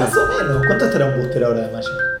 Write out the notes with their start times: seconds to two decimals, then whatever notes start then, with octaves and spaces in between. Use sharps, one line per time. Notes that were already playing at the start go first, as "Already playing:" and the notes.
0.13 F4 D#6 G6
0.30 G#4
0.38 F6 G#6
0.46 G#4
0.63 G#4 G6 A#6
0.79 C#5
0.96 F4
1.12 C5
1.29 C5
1.46 C5
1.62 C5
1.79 C5
1.86 F6
1.96 C5 G6